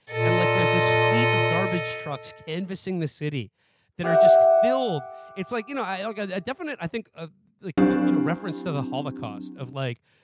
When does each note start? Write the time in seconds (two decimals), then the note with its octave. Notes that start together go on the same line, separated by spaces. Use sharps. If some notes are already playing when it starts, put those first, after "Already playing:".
0.10 A#2 A4 D#5
4.04 G4 E5 F#5
7.77 F#3 C4 D4 E4 G4